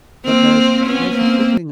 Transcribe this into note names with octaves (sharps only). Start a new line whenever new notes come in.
A#3 C4
B3 C#4
A#3 C4